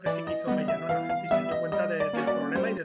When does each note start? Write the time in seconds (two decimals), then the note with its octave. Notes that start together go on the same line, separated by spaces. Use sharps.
0.06 E3 D5
0.27 D#5
0.47 G3 B3 D#5
0.68 E5
0.89 E3 F5
1.10 F5
1.31 G3 B3 E5
1.51 D#5
1.72 G3 D#5
2.00 D5
2.13 A#3 C#4 F#4
2.27 D5
2.55 G3 C5